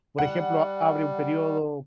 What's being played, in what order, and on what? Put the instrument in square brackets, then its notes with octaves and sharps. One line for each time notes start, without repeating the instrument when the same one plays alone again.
[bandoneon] G3 [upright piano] F#5